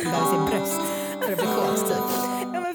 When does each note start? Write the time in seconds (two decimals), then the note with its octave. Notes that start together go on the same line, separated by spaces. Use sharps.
0.05 B3
0.14 C#3 G3 C#4
0.47 D4
0.71 E4
0.80 D4
1.40 A3
1.45 B2 G3 B3
1.68 A3
1.89 B3
2.11 B3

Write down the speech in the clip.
behöver se bröst för att bli kåt typ. Ja men